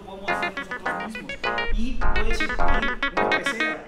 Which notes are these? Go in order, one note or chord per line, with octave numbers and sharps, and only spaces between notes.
F2 C#3 G#3 F4
F4
C#4
B3
F2 D#3 G#3 B3
A#4
B4
C#5
A#1 A#2 G#3 B4
A#4
G#2 F3 G#3
F#4
F4
D#4
B3
F2 C#3 F3
C#4
B3
C#4
B3
C#4
G#1 F#2 C#3 D#4
D#4
C#4
D#4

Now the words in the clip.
podemos hacer nosotros mismos? Y puedes incluir una pecera,